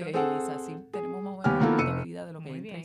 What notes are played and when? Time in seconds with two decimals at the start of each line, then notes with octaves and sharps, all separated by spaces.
0.14 C4 G#4 A4 F#5
0.94 G#4
1.44 D#2 B3 G4 G#5 F6
1.61 D#3 A#3 B3 E4 F4 A4
1.78 F1 E6 C#7 D#7